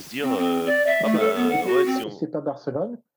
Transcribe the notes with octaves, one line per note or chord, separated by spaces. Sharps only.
C4
C4
D5
E5
A3
A4
B3
F#5
F#4
C4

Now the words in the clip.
se dire euh, ah ben ouais si on c'est pas Barcelone,